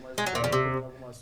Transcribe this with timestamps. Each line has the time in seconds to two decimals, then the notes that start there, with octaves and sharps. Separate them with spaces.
0.18 G#3
0.26 F#3
0.35 A#2
0.44 C#3
0.52 C3